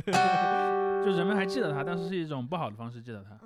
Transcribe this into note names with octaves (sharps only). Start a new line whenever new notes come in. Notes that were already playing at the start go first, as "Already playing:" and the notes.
G3 F#4 G4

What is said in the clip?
对，就人们还记得他，但是是一种不好的方式记得他。